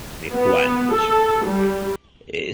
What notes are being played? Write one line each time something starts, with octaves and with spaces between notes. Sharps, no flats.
B3
A4
G3